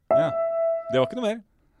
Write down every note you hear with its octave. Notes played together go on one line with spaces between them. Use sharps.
E5